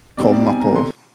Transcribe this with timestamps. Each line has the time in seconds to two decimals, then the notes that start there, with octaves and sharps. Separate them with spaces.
0.17 B2 G3 C4 D#4 D5
0.32 D5
0.46 G#5
0.60 A#5
0.75 D3 C6